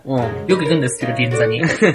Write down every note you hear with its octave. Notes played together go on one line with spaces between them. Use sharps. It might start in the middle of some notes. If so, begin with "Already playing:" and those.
F#2 G#3
D#4 B4
A#4
C#3 E3 D#4
F#4 A4 D5